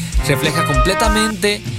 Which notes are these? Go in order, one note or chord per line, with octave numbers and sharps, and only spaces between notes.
C3 F3
D#5
D#4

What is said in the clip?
refleja completamente